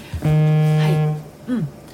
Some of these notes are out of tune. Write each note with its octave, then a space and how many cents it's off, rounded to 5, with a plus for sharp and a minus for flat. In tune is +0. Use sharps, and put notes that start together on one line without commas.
D#3 -20